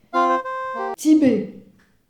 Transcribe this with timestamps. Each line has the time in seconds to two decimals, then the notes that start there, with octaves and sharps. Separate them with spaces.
0.13 C4 F4 F5
0.29 C5
0.44 C5
0.75 A#3 G4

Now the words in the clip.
Tibet,